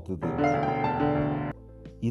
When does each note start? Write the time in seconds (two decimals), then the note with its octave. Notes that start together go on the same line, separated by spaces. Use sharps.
0.23 E1
0.38 D3
0.44 F5
0.54 D2
0.63 G5
0.68 E1
0.84 E1 A5
1.00 D3
1.15 D2